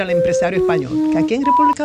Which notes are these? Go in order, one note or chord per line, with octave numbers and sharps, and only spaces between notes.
C5
F#4
D#4
B5